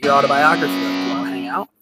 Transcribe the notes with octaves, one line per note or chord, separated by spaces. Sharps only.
F#3 A#3 B3 C#4 E5